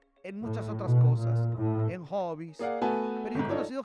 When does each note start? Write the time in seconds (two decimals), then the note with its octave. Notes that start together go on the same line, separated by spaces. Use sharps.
0.44 A2
0.84 B2
1.18 A#2
1.57 A2
2.59 A#3 G#4 D5 F5 F#5
2.82 A3 B3 F#4 B4 G#5 A5
3.35 G1 G#2
3.49 D#4 F4 A4 C#5 D5